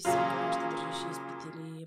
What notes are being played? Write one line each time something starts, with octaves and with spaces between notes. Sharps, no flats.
A#2 C#3 F#3 F4